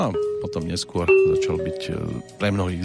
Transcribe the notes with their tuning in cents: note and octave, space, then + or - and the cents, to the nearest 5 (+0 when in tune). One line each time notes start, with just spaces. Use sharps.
G#4 +10
G4 -35
C#5 +35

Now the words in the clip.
a potom neskôr začal byť e, pre mnohých